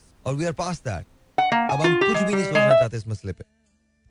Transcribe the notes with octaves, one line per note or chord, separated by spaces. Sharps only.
F#5
A#3
G#5
F4
G4
G#3
G3
G#3
E5